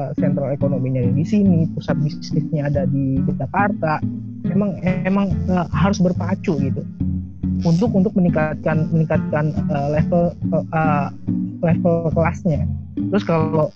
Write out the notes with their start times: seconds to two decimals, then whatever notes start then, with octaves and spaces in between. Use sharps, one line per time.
0.18 B2 F#3 C#4
0.61 B2 F#3 C#4
1.03 G#2 F#3 A3 C#4
1.45 G#2 F#3 A3 C#4
1.89 D3 F3 B3 D4
2.31 D3 F3 B3 D4
2.74 F#2 C#3 F#3
3.16 F#2 C#3 F#3
3.59 A2 G#3 B3
4.02 A2 G#3 B3
4.45 D3 F3 G#3
4.87 D3 F3 G#3
5.30 F2 D3 F3 A3
5.72 F2 D3 F3 A3
6.15 G#2 F3 G#3
6.58 G#2 F3 G#3
7.00 F2 D3 F#3 C#4
7.43 F2 D3 F#3 C#4
7.86 F#2 D3 G#3 B3
8.28 F#2 D3 G#3 B3
8.71 A2 F3 A3
9.14 A2 F3 A3
9.56 F#2 D3 F#3 A3
9.99 F#2 D3 F#3 A3
10.42 A2 F#3 C#4
10.84 A2 F#3 C#4
11.27 A2 F#3 B3 D4
11.70 A2 F#3 B3 D4
12.12 F2 C#3 G#3
12.55 F2 C#3 G#3
12.97 A2 G#3 D4
13.40 A2 G#3 D4